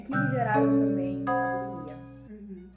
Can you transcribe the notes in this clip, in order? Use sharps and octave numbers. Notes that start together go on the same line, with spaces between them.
B2 D3 G3 E6 F#6 G6
C#4 A4 C#5 D5
C5 F#5 B5 D#6 G#6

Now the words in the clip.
E que me geraram também a bulimia. Uhum.